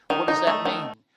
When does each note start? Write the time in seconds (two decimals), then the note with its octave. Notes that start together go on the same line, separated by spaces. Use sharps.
0.10 D#3
0.28 D#4
0.47 A3
0.65 D#3